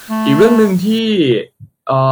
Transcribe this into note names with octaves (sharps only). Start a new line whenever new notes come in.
A3